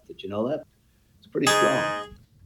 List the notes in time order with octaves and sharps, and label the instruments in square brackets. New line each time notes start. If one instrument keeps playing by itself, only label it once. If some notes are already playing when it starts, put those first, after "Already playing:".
[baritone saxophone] G#2 [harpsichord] G#4 [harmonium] D#5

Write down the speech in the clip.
Did you know that? It's pretty strong.